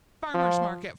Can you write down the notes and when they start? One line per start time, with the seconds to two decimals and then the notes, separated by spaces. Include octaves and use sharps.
0.34 F3